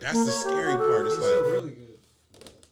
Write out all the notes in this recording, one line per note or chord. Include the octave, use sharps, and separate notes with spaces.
A#3
C#5
G4
F#4
A4
A4
B4
B4